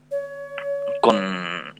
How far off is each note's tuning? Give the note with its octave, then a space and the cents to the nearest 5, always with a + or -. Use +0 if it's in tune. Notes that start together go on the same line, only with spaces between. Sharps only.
C#5 +25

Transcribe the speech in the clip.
con,